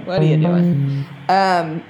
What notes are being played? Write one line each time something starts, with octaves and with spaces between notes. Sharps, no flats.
D#3
F3
C#3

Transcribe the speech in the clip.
What are you doing? Um,